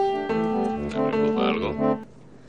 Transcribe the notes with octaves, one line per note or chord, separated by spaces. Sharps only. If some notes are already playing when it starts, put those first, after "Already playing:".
Already playing: G4
A3
D4
E3 A3
G3 B3
D2
D3 A3 C4
D3 A3
G3 B3
D2
D3 A3 C4